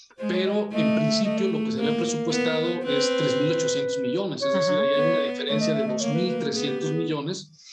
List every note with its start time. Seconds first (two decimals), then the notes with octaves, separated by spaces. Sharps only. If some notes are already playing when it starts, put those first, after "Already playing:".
0.19 G#3 C5
0.32 C#5
0.46 D#5
0.72 A3 D#5
0.98 E5
1.25 A3 D#5
1.38 A4
1.52 G#4
1.64 A4
1.78 A#3 A#4
2.31 B3
2.72 C5
2.84 C4 B4
4.42 C#5
4.95 B3
5.48 A3 C#5
5.60 D#5
5.74 E5
5.87 D#5
6.01 A#3 C#5
6.14 B4
6.27 B4
6.40 A#4
6.54 B3 G#4
6.67 G4
6.80 G4
6.94 G#4